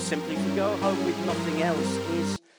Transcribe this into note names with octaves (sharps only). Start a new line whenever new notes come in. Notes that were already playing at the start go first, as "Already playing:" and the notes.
Already playing: G2 F3 C4 A#4
G2 G3 C#4 E4
G#2 G3 C#4 E4 G#4
G2 F3 G#3 E4 A#4
G2 G3 C4 A#4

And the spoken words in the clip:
simply, if you go home with nothing else, is